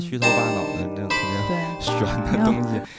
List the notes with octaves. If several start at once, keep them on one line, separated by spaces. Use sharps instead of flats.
D#3 G3 D4 C5 A5 A#5
C5 B5 D6
A#2 D4 G4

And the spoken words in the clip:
虚头巴脑的那种特别对， 玄的东西，